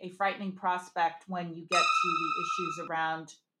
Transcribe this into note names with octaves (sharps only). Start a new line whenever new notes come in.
D#6 E6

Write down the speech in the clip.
a frightening prospect when you get to the issues around